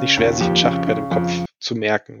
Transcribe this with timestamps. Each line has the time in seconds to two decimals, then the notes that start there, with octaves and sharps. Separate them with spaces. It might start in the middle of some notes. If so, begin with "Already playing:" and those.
Already playing: C#3
0.17 D#2
0.41 F2 G4
0.64 C#3
0.88 C#3
1.11 F2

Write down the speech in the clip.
nicht schwer, sich ein Schachbrett im Kopf zu merken.